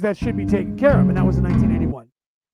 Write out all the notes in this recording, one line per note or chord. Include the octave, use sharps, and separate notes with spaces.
G2
G#3
C#3 F#3
C2
E1 A3